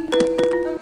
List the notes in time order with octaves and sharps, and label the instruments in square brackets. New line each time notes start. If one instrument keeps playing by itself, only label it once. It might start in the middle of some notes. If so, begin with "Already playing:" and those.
Already playing: [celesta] D#4 E4
[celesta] E4 [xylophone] B4
[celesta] F4 [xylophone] B4
[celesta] F4